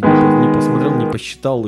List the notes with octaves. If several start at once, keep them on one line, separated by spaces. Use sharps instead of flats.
D#3 G#3 B3